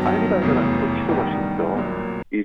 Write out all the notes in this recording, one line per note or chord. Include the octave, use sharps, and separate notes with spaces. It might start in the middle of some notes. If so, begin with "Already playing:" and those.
Already playing: G2 D#3 F#3 B3
F1 E2 C#3 E3
G2 D#3 G3 B3
A#1 A#2 F#3 A#3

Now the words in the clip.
빨리 발견할수록 치료가 쉽죠. 이